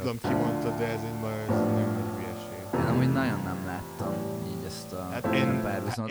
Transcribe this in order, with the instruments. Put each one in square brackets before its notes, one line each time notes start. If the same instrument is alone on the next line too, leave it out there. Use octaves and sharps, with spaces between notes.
[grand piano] D2 D3 F3
A1 A2 F3 B3 D4
F2 C3 E3 A3
A2 E3 G3
A2 F3 A3 C4 E4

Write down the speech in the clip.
tudom ki mondta, de ez egy ez nagyon nagy hülyeség. Én amúgy nagyon nem láttam így ezt a Hát én- párhuzamot.